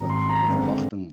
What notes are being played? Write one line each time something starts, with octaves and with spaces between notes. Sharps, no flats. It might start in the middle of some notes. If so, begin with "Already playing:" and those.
Already playing: G#1 G#2 G3 C4 A#5
C6
A#5
G1 G2 D3 G#3 C4